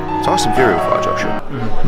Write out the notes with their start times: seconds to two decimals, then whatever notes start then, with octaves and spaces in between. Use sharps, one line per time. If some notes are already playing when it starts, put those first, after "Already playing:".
Already playing: F#2 D#3 F#3
0.08 A5
0.24 G#5
0.41 F#5
0.56 A2 F#3 E5
0.67 D#5
0.78 C#5
1.21 A2 F#3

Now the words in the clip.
Tyson Fury will fight Joshua, mm-hmm.